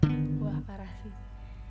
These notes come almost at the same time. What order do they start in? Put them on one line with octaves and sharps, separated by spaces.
D3 A#3 B3 D#3